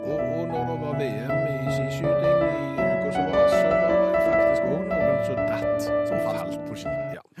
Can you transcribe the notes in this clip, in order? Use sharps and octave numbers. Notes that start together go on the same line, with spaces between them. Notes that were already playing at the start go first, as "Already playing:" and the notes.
Already playing: A3 E4 D5
D5
B2 E5
G#5
B2 F#5
C#3 E5
C#3 E5
C#3 E5
C#3 D5
D5
E4 E5
F#3 E5
C#4 F#5
D5
F#3 E5
E5
E4 D5
E5
E4
E5
D5
F#3
E5
A2 D5
D4 E5
D5
D4
D5
E3 E5
D4
C#3 E5